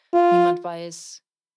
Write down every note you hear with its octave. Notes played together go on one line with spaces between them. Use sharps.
F4